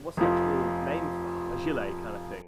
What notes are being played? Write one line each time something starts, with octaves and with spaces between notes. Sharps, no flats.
F1 F3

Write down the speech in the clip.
What's the actual name? Oh, a gilet kind of thing.